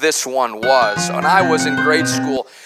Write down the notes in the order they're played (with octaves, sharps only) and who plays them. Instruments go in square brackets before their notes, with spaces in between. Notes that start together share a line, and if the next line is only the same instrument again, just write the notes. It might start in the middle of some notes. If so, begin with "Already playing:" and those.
[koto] F#5
G#5
F3
C5
C3
F#5
C5
B2
C3